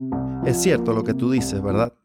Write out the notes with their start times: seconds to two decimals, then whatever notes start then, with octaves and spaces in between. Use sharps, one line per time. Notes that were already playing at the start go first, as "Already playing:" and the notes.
Already playing: C3
0.12 C2
0.43 F3
0.74 A#3
1.07 C3
1.38 C2
1.70 F3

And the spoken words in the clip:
Es cierto lo que tú dices, ¿verdad?